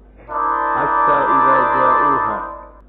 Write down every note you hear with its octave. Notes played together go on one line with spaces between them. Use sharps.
D4 E4 A#4 C5 D5 D#5